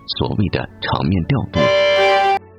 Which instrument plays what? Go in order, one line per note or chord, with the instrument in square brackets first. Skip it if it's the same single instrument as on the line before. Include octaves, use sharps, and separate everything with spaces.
[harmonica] G3 D5 C6
[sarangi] G4